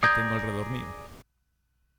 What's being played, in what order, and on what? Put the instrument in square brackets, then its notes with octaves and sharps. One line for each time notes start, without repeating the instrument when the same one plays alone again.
[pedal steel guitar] G#4 D5 A#5 [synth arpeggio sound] D#6 G6 G#6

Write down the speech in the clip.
que tengo alrededor mío.